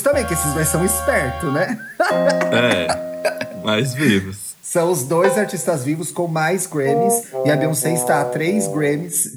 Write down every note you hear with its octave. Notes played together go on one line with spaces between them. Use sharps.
D#2 C#5 F5 G5
F3 C4 D#5 C6
B4 C5 G5
A#3
C3
B2
G2